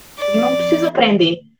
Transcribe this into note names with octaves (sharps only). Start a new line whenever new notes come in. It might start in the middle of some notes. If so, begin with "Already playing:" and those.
D5